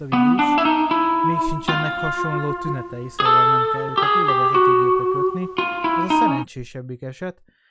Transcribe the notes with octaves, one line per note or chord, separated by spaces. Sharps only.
B3
D4
E4
D#4
E4
F4
G#4
A4
G4
G#4
G4
F#4
F4
E4
D#4
C#4